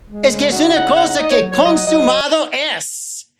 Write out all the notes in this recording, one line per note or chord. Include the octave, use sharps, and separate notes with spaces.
G#3
C#3
D#4 F#4
C#3 F#5
D#4 F#5
F#5
D#4 D#5
C#5
F#3
C#5
F#3 D#5
D#5
F#3 D#5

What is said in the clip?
Es que es una cosa que consumado es.